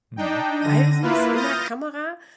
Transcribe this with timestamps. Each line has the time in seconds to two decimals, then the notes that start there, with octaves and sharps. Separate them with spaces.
0.17 D4 D#4 G5
0.60 D3 A#6 D#7
1.02 A#3 E4 F4 B4
1.35 D#6 F6 G6 A6 A#6